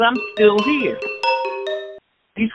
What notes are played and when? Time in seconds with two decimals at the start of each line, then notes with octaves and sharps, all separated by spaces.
0.15 G#4
0.37 D#5
0.58 G#4 C6
0.80 C5
1.02 G#4
1.23 C5 A#5
1.45 G4
1.67 D#5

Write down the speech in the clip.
I'm still here. These